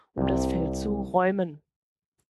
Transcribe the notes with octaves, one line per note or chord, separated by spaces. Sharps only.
C2 C3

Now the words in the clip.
um das Feld zu räumen.